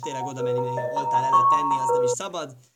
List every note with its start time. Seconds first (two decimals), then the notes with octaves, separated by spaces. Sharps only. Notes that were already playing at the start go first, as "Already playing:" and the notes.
0.03 A#5
0.20 F#5
0.39 B4
0.58 A#5
0.77 D#5
0.96 A#5
1.14 A#5
1.33 C#6
1.52 A#5
1.71 A#5
1.89 B4